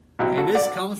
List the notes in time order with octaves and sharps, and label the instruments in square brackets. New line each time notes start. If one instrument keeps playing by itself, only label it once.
[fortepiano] B2 F#3 C4 E4 G4
F#4 A4
D5 F#5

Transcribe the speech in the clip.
Okay, this comes